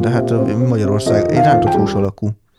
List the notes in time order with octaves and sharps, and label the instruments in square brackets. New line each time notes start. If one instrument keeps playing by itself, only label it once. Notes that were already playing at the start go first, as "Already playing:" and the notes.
Already playing: [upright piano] A#2
C3
C4
C4
C3
F2 D#5
D#3
F5
F2
G5
G3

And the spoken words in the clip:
de hát Magyarország egy rántott hús alakú